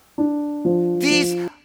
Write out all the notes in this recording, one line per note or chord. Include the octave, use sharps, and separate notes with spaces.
D4
F3
F3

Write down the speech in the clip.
These